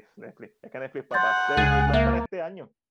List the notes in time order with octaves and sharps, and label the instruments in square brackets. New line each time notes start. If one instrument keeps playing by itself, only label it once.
[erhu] F#5 [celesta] C6 G6 A6
[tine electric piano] C#2 F#6 A6 [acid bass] G#4 [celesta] D#7
[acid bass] A#3 [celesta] E5